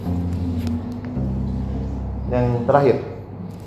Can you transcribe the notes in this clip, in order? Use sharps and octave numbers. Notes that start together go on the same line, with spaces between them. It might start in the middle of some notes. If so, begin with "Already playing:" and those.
F2
C2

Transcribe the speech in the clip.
Yang terakhir.